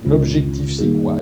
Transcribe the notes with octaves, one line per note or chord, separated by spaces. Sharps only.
C#2 C#3 G#3 C#4 F4
D#3 G3 A#3 D#4 G#4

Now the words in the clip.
L'objectif, c'est quoi?